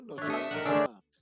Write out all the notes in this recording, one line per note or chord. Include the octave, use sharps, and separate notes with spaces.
A3 D4 C#5 E5
A4 E5 D#6
A#4 D#5 F#5
D3 A3 D4 G#4 C#5 E6